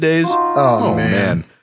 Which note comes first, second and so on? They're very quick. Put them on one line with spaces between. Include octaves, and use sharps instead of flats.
F4 F#4 D#4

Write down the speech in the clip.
days. Oh, oh man.